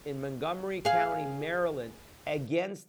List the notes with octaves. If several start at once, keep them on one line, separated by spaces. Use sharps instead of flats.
G#4 F5